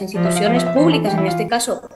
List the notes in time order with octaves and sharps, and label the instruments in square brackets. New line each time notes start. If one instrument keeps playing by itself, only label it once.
[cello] F3 [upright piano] D5
[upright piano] E5
F5
[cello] F3 [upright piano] F5
[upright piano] E5
E5
[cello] E3 [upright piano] C5
[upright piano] A4
[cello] E3 [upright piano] G4
[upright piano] E4
F4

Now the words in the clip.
instituciones públicas, en este caso